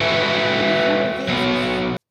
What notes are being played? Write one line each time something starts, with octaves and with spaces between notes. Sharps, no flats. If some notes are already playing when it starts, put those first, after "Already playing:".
F#4 A4 B4 E5 G5 G#5
F#3 B3